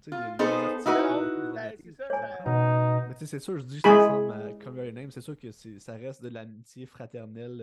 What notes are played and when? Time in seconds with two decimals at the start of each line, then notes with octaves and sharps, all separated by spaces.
0.12 F4
0.39 B3 D#4 G#4 A4 C5
0.86 D#4 E4 F#4 B4
2.10 C#5 G#5
2.46 B2 D#4
3.84 G#3 E4 G#4 B5